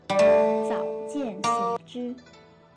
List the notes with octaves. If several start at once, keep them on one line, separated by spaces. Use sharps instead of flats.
G3
A3
A#3